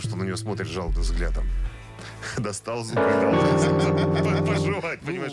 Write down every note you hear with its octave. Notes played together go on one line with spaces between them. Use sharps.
A2
F1
A3 C#4 A#4 B4 D5
F#2 D#3 F3 D4 G4 C#6